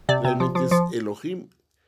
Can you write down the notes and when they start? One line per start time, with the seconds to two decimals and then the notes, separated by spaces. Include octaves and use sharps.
0.09 C3 D5
0.25 C3
0.40 F3
0.55 F3
0.71 F3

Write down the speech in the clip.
realmente es Elohim,